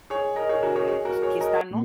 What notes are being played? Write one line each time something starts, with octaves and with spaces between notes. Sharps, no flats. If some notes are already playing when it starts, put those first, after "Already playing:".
G#4 C#5
A#4 D#5
G#4 C#5
F#4 A#4
G#4 C#5
G#4 C#5
F#4 A#4
G#4 C#5
A#4 D#5